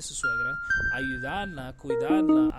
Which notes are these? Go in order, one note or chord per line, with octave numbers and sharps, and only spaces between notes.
F6
G6
A#4
D#4
D#4